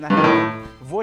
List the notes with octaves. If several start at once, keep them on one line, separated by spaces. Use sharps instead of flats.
G2
D#3
A2